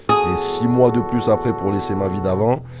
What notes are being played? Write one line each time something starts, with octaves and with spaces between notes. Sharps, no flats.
E2 F#4 G#4 A4 D#6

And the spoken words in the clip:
et six mois de plus après pour laisser ma vie d'avant.